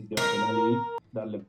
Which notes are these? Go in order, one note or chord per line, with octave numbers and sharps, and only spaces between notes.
A#4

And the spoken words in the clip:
sistema penal y darle